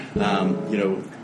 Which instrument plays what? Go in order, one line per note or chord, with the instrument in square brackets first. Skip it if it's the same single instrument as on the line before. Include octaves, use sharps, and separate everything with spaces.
[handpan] D#3 F#3 G#3 E4 G#4 A4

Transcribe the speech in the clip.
Um, you know,